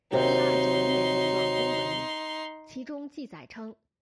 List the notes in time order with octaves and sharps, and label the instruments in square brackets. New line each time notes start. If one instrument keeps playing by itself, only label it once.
[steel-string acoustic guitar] D#2 C3 C4 [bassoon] F#3 [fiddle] D#4 C6